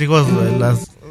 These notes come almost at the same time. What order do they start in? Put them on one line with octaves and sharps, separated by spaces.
D4 F3 G3